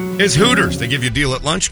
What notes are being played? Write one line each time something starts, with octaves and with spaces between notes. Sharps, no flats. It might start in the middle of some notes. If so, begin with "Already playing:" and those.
Already playing: F#3
F2 C#3